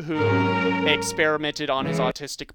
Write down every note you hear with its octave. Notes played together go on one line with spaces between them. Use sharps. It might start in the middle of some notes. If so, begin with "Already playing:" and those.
G#2 F#3 C#4 A#4
C#3 E3 G#3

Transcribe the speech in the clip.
who experimented on his autistic